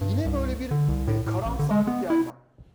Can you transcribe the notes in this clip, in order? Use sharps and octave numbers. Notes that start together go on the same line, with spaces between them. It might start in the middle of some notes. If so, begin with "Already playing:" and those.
G2
C2
D3
C2
A2
A2
A1
D3
G#3
B3
E4